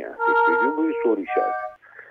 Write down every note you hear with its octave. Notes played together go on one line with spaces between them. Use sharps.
A#4 A5 A#5 F6
A#4
D#5 F#5 D6 G6